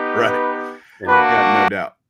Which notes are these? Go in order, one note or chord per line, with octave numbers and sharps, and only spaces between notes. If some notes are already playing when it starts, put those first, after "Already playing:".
Already playing: B3 D#4 G4
B4
A#3 D4 F#4 B4